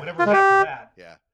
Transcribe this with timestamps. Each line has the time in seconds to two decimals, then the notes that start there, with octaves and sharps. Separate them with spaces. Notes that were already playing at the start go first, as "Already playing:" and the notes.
0.19 F4
0.26 G#3
0.33 G4